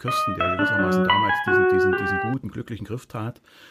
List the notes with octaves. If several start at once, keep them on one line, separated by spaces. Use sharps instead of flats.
D#5
E5
D4
F#3
B5
G#5
F#4
G4